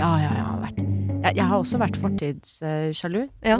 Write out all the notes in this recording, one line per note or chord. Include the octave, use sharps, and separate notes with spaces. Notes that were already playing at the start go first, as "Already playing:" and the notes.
Already playing: G2 D3
A3
G2 D3 C#4
C#4
B3
G2 D3 A3
G3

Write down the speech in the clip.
Ja, ja, ja. har vært. Jeg, jeg har også vært fortidssjalu, Ja.